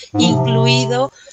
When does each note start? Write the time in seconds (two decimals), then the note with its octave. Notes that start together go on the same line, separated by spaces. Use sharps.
0.14 G#2
0.21 F3
0.28 C3